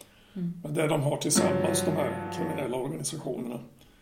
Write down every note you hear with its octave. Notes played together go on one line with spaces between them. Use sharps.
G2 F3 F#3